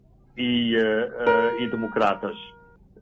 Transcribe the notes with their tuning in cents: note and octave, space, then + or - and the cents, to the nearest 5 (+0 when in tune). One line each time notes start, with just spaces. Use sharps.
A#4 +20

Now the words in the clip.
e, uh, uh, e democratas.